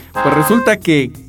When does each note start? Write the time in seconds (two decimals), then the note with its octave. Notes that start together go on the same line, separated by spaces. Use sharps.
0.15 G#3 C4 D#4 G#4 C5